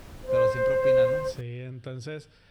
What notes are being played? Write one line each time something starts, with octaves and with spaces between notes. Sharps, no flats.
C5